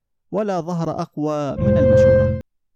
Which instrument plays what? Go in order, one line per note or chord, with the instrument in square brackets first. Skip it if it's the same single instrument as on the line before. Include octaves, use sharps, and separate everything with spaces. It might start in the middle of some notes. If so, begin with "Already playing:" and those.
[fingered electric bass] F1 A2 G#3 [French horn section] C5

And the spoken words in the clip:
ولا ظهر أقوى من المشورة.